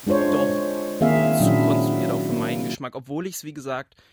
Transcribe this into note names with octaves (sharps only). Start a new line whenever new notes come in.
G#3 D4 F4 C5 C#5
D#3 A#3 C4 G#4 E5 F5
A#2 F#3 C#4 D4 E4 E5
A#3